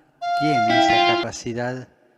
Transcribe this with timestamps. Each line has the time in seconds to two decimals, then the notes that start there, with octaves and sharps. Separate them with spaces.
0.22 F5
0.70 E4 G5
0.90 F4